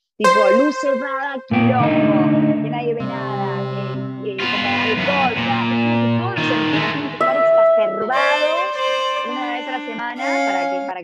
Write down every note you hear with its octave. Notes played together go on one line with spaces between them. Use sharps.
C5
A#2 A#3 G5
D3 A3 D#4
C3 G3
B3 F4
F#2 B3
A#2
D#3 F4
G#3 A3
E5
C5 D5
C5 D5
D4
C#4 F5